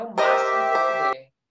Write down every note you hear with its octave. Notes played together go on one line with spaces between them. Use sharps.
G4 A#4 C5 D#5 E5
C5